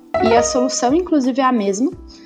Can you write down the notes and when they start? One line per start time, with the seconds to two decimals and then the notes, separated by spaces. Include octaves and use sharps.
0.14 E5
0.20 F#4
0.26 E5
0.31 A#4
0.37 D#5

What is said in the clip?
e a solução, inclusive, é a mesma.